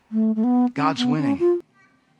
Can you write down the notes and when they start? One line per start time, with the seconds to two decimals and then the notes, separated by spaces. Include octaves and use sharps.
0.12 A3
0.36 A3
0.44 B3
0.76 C#4
0.97 B3
1.18 C#4
1.40 F4